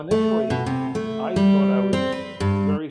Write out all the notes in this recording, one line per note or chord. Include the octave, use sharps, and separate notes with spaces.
A3
B2
C3
A3
G3
C4
B4
G2